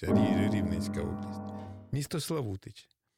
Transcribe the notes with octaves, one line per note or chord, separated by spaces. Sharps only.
G1 C#2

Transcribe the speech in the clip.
Рівненська область, місто Славутич.